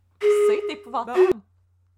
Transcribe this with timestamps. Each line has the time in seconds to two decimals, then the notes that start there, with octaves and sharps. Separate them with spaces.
0.22 G#4
1.15 F#4